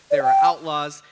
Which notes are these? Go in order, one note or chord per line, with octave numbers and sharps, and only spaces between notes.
D5
C#5
G5